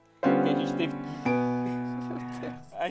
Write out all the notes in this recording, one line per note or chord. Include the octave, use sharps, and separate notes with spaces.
D3 G3 B3 C#4 F4 C5
B2 B3 G#5 D7